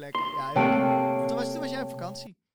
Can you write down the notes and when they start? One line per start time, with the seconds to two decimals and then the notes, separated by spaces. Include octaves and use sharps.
0.15 C6
0.56 C3 A3 A#3 C#5 G5 A5